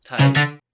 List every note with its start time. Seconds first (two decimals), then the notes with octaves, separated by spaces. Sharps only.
0.20 C#3
0.36 D3